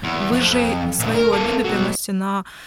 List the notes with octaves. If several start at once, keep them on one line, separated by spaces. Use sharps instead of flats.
E2
F2
A#2 D3
A#4
A#3 A4
B2 F#3